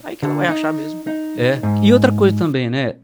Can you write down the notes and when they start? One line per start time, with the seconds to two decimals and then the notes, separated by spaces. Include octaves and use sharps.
0.22 D3
0.49 D#4
1.07 D#4
1.63 G#2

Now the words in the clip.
aí que ela vai achar mesmo. É. E outra coisa também, né?